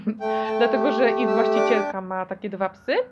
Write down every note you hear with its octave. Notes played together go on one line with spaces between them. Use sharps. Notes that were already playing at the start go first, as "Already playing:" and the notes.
A3 G5
A5
A3 G5
G4
A3
G4 E6
D4 D6
D6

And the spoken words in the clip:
Dlatego, że ich właścicielka ma takie dwa psy